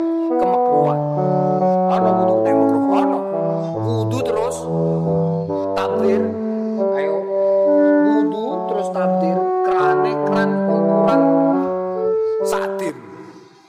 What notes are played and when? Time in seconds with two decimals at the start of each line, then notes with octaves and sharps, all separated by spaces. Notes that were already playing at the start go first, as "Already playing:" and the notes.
Already playing: E4
0.29 B3
0.72 D3
1.16 F#3
1.59 F#3
2.01 A2
2.45 C#4
2.88 G3
3.32 E3
3.75 A2
4.18 E2
4.62 E3
5.05 G2
5.47 G2
5.91 A3
6.34 A3
6.78 G3
7.21 G3
7.64 D4
8.07 A3
8.50 F#3
8.94 F#3
9.36 F#4
9.79 D3
10.23 G3
10.67 E3
11.10 C#4
11.52 F#3
11.96 A4
12.40 G3